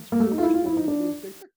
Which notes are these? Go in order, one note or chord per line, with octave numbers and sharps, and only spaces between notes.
A#3
A3
D#4
F4
E4
F4
E4
D#4
D4